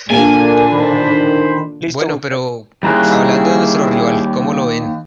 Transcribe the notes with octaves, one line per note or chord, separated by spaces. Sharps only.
A#2 D3 A#3 D4 G#5
D#3 C5 B5
D#2 G3 C#4 E4 G#4 A#5 F#6